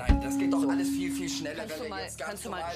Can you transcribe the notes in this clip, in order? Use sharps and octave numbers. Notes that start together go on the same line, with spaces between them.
C#4